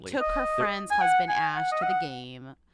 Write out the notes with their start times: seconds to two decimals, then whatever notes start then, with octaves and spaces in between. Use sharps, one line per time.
0.21 D#5
0.90 G#5
1.02 F#5
1.29 G#5
1.56 F#5
1.72 D#5
1.82 F#5